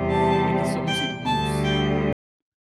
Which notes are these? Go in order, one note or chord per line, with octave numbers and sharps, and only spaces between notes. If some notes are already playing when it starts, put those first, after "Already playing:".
Already playing: E2 C3 G3
A5
G5
D2 D3 G3 A5
G5